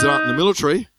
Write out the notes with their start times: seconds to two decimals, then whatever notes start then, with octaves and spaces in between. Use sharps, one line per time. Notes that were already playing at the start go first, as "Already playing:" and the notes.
Already playing: D#4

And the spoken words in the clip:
that aren't in the military,